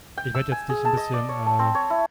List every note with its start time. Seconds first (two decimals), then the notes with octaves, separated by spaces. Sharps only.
0.17 G5
0.35 E6
0.52 G#5
0.69 G#4
0.85 A5
0.97 D#5
1.13 D5
1.29 C#5
1.46 A5
1.59 C4
1.75 C#5
1.90 E4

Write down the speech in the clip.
Ich werde jetzt dich ein bisschen, äh,